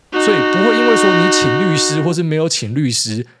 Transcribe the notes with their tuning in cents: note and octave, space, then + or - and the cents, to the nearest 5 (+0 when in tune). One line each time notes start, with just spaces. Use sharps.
D#4 -25 F#4 +0